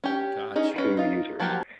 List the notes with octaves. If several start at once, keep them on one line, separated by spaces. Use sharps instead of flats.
C#4 G4
C#4 D#4 G#4
C#4 B4
D#4 F4
F3 F#3 A#3 F#4 G4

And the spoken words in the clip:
gotcha to users,